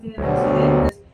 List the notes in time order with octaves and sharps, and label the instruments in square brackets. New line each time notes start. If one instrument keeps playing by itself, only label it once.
[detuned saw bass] D2 [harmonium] B2 F#3 G3